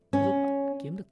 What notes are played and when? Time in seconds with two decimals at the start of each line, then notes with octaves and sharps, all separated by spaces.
0.13 C#4